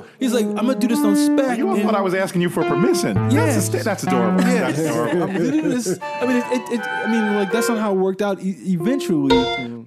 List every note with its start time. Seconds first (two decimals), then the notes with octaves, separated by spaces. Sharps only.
0.21 G#3
0.90 D4
1.57 A3
2.61 F4
3.16 A2
4.07 F#3
6.01 D5 A5
6.43 F#4 B5
6.77 A4 B4 G5
7.50 F#4 A#4 C5
8.80 F4
9.30 A#4 F5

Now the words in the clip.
whole, he's like. I'm gonna do this on spec. You all and- thought I was asking you for permission. Yes. That's, a that's adorable. Yeah, That's adorable. I'm gonna this. I mean, it, it, it, I mean, like that's not how it worked out e- eventually, Mm.